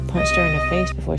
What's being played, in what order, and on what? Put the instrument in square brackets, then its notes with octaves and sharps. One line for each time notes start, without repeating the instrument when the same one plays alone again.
[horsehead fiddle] D#5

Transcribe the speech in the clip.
punched her in the face before